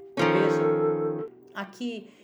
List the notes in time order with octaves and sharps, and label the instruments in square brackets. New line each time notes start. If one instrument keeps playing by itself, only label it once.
[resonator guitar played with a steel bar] D#3 F3 C#4 [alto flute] A4